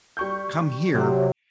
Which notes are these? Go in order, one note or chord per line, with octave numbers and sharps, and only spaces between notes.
G3 C#6 G6
C3 F#3 G4 C#5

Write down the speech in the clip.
come here